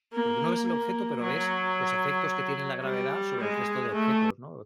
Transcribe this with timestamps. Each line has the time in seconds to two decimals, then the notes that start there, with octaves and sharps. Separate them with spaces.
0.13 A#3
0.68 A#3
1.22 F#3
2.84 G3
3.39 G#3
3.94 A3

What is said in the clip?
Pero tú no ves el objeto, pero ves los efectos que tiene la gravedad sobre el resto de objetos, ¿no?